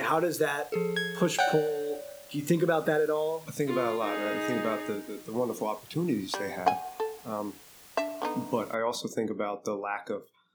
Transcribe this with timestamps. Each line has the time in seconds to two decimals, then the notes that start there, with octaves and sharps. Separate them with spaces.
0.72 F3 G#4 A4
0.96 G#6
1.39 C#5 D5 F#5 G5
3.68 F4
4.03 D#4 G#4
6.34 G3
6.66 F#5 G#5
7.00 A4
7.97 D4 E5
8.22 D3 B3 D#4